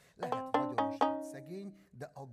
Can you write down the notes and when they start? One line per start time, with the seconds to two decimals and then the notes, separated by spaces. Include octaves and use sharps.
0.23 B3
0.32 C4
0.54 C4 D4
0.78 C#4 D#4
1.01 C#4 D#4